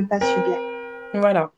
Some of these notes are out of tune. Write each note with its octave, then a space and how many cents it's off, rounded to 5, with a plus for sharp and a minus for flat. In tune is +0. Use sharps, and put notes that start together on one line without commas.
C4 +0 A#4 +30 G5 +25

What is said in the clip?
pas subir. Voilà,